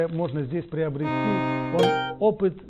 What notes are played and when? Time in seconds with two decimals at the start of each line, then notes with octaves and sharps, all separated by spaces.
1.03 C3 D#4
1.79 A#4 G5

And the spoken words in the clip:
можно здесь приобрести, он опыт